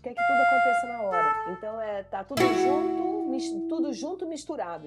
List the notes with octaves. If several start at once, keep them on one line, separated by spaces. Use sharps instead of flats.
F5
A4
E4 F#4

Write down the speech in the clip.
quer que tudo aconteça na hora. Então, é, tá tudo junto, tudo junto misturado,